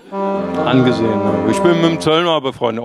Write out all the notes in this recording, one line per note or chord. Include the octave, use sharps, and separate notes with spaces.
G3
F2
D#3
F2
G3
F2
G3
F2